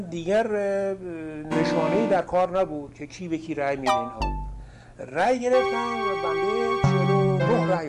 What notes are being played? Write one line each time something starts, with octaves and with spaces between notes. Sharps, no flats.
D#3 F3 B3 D4
D#5 G5 B5 D6
G1 A5
G4 C#6
C#3 F#3
E3 C5